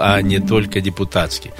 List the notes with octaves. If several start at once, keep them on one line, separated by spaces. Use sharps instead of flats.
G#3
D4
C#4
G3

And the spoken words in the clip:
а не только депутатский.